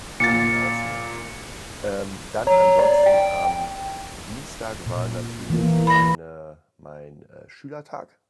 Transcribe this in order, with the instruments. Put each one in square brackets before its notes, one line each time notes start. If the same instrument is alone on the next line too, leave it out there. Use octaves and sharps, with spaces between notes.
[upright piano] A#2 A6 [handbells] C#7
[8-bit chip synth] C#5 A#5
D5
G5
[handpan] A#2
E3 A#3
[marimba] B5 A#6